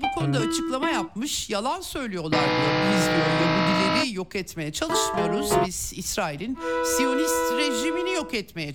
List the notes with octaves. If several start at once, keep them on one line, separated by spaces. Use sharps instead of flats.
G5
C#3
E4
E4
D#4 B4
E4 G4 A4
G#3 F4
C#3 E3 F#3 F4
E4 B4